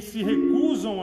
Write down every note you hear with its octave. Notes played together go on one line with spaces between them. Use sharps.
C#4 D4 F4